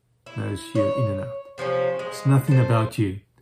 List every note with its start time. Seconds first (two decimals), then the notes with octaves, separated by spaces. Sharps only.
0.26 E4
0.75 C#5
1.58 C3 F3 C4 C#4
1.99 G#3
2.47 A4 C5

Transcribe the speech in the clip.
knows you in and out. There's nothing about you